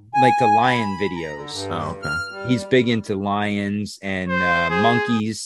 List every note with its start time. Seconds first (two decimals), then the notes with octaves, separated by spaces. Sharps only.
0.14 G#5
0.62 B5
1.16 A#5
1.34 D3
1.52 G2
2.03 F6
2.31 G3
4.28 C5
4.69 G#4